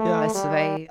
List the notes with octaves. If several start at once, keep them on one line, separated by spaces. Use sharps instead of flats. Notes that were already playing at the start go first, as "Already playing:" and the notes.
Already playing: A3
G3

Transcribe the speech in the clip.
Yeah, that's very.